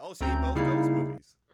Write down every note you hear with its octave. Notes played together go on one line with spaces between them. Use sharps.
D2 C4 C#4 A#5 G6
C#3 G3 A#3 D#4 E4 C7